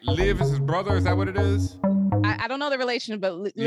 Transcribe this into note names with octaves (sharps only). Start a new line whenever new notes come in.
G2
F#1
C#3
F#2
G2
F#2
G3
G#2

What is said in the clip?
Liv is his brother. Is that what it is? I, I, don't know the relation, but Liv yeah.